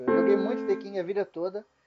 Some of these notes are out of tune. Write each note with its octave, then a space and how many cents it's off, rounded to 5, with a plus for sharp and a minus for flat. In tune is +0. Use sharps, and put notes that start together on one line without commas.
A3 +0 C4 +25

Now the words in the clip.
Eu joguei muito The King a vida toda.